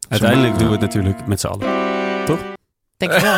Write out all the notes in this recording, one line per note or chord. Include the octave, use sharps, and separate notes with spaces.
A#2 E4 E6
G3 C4 E4 F#4 G4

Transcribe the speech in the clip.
Uiteindelijk Ja. doen we het natuurlijk met z'n allen. Denk ik